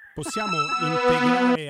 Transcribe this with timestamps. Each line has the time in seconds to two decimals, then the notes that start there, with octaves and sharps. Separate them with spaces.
0.21 E6
0.71 B3